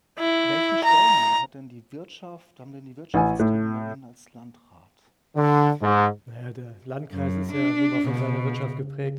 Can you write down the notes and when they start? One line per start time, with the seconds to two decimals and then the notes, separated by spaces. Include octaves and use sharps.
0.19 E4
0.84 A#5
3.14 A1 G#5
3.39 A2
5.36 D3
5.81 G#2
7.13 F#2
7.52 D4
8.08 B2